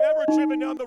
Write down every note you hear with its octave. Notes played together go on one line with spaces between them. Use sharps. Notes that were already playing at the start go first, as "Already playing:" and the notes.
Already playing: D#5
D#4